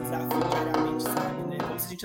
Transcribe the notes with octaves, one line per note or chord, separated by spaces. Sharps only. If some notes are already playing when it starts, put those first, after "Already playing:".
Already playing: B2 D4
B3
B2 D#3
F3
D#3 D#4
B2 D#3
B3
G#3
D2 F#3
F3
A#2 G#3